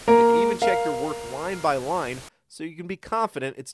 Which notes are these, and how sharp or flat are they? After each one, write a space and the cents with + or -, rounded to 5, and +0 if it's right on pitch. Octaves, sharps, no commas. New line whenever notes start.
A#3 +0 A#4 +0
A#4 +5 F5 +0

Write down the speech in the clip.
They can even check your work line by line so you can be confident it's